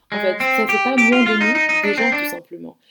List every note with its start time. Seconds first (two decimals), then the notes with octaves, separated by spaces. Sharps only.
0.12 G#3
0.40 C4
0.69 G4
0.98 G4
1.12 F4
1.26 F4
1.41 D#4
1.55 D#4
1.69 D#4
1.83 D4
1.98 C4
2.12 D4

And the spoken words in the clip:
En fait, ça fait pas moins de nous des gens tout simplement.